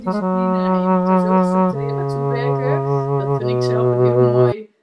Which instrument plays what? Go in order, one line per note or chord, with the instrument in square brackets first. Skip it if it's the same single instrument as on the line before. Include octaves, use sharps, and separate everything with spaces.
[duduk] F#3
G#3
F#3
C#3
B2